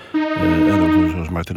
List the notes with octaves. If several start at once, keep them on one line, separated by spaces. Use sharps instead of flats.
D#4